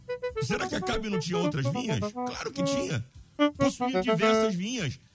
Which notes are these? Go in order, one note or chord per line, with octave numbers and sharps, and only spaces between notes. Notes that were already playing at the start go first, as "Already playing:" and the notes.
B4
B4
A4
G#4
F#4
D4
F#4
A4
A4
G#4
D4
C#4
B3
A3
G#3
B3
C#4
D4
C#4
B3
F#3
A3
A3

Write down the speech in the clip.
Será que Acabe não tinha outras vinhas? Claro que tinha. Possuía diversas vinhas,